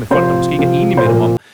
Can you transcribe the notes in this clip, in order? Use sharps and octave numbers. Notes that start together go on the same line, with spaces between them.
C3 F3 C5
C3 F3
C5
A#2 F3 A#4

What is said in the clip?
med folk, der måske ikke er enige med dem om,